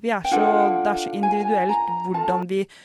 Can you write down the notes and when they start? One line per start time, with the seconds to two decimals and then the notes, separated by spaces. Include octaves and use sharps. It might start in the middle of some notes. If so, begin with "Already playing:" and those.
0.25 G5
0.31 D4 F4 A4 F#5
1.23 G#5
1.69 A#5
2.14 F4 A4 A5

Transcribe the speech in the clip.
Er så, det er så individuelt hvordan vi